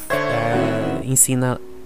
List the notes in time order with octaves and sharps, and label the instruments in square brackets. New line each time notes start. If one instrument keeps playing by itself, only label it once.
[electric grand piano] D3 C5 [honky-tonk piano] C#5 E5 G#6
[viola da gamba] D#3 C4 E4 [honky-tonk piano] C#4 F#4